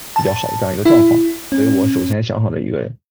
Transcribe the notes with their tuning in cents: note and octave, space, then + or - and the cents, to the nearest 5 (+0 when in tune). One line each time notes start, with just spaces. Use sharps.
A5 +10
E4 +20
C#4 -35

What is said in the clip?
比较好的这样一个状况，所以我首先想好的一个